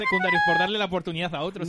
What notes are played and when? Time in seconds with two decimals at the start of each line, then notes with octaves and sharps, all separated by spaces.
0.05 C6
0.12 B5
0.20 F#5
0.27 B5
0.35 G#5